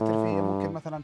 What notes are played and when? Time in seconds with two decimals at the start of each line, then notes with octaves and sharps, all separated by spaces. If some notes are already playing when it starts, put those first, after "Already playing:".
Already playing: A2
0.32 G2